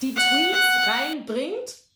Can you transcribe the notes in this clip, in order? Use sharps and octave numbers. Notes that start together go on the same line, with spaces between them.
F#5
F#5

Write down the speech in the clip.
die Tweets reinbringt